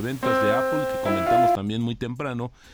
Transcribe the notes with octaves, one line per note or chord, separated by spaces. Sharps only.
C4
E4
F4